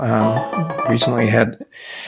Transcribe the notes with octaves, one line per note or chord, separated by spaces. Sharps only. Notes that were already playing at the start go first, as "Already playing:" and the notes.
E3 A3 C#4 B5
A5
D5
C#5
D5
E5
E5
C#5